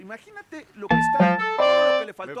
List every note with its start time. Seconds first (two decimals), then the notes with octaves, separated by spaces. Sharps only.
0.91 G1 E3 A#3 A5
1.20 F3 F#3 G#3
1.39 A4
1.59 C4 D5 D#5 B5